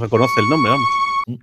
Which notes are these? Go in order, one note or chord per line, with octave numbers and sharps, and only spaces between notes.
C#6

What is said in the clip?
reconoce el nombre, vamos.